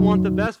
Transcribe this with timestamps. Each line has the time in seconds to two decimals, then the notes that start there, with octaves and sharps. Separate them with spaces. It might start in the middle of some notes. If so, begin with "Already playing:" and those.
Already playing: E2 B2 F#3 D#4